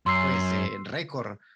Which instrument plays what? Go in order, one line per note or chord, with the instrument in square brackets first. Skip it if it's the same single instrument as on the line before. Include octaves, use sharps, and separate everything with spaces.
[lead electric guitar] F#2 [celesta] C6 E6 C7